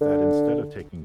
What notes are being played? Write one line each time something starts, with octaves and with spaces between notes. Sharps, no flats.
D3